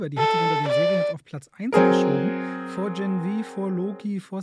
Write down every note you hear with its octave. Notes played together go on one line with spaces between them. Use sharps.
A4
D5
F#3 C4 G#4 A#4